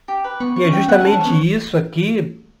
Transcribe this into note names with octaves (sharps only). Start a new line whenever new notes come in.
G4
B4
B3 C#6
C#5
C#4
G5
B3 F#5
C#4
A4
C#4
B3 C#5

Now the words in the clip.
E é justamente isso aqui